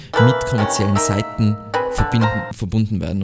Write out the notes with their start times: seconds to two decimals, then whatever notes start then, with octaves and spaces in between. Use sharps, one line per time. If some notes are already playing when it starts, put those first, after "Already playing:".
0.13 E3 A3 A#3 B4
0.58 C3 D#3 C#4
0.96 A#3 D#4 E5
1.74 C4 G#4 B4
1.98 D3
2.21 C5 F5 A#5